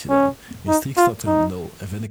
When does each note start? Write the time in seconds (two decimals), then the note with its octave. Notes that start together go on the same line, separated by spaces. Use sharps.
0.10 C#4
0.68 D#4
0.97 F4
1.27 D#4